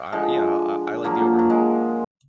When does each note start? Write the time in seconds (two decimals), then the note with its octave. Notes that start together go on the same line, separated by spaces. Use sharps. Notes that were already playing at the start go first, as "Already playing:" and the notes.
0.13 D3 F3 G#3
1.04 A#2 F3 F#3 A#3
1.39 F#3
1.50 G#3